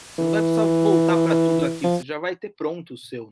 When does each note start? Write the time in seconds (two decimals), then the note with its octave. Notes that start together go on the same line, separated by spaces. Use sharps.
0.18 E3
1.84 F3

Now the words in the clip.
Você não vai precisar voltar para tudo aquilo, você já vai ter pronto o seu,